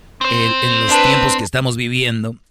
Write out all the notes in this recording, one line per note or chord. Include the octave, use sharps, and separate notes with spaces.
C4 C5
D4 B4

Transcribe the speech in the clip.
en los tiempos que estamos viviendo